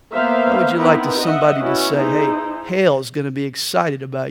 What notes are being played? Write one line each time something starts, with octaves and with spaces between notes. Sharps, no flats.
A#3 B3 C5 E5 F5
B3 C4 D#4 E4 A#4 B4
D#5 E5 F#5
B3 C#4 E4 F#4
D#4 E4 G#4 C5